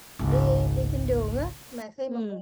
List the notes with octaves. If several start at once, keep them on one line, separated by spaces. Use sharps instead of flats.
G#1 C#2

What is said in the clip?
đi đi trên đường á mà khi mà ừ.